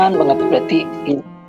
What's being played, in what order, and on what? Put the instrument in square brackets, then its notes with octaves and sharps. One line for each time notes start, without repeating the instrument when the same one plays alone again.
[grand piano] E3 [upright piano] G#4
[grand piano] E4
[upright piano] G#4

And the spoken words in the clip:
banget berarti si,